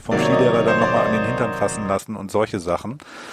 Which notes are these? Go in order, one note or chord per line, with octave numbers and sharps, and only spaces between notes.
C3 D#3 F#3 A#3 D5
C#5
D#5
C#5
C5
C#5
D5
D#5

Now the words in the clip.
vom Skilehrer dann nochmal an den Hintern fassen lassen und solche Sachen.